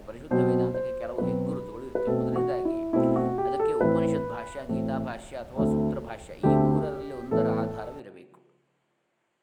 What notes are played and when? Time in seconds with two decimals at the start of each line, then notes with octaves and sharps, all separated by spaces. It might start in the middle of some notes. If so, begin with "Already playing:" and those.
0.31 B2 F#3 C4 C5
0.74 C5
1.18 B2 F#3 C4 B4
1.95 B4
2.07 B2 A3 C4 A4
2.36 F#4
2.65 E4
2.93 B2 A3 C4 E4
3.16 F#4
3.38 G4
3.60 A4
3.81 A2 E3 A3 C4 B4
4.69 A2 E3 A3 C4
5.56 D2 D3 A3 C4
6.43 D2 D3 A3 C4 G4
7.31 A2 E3 B3 A4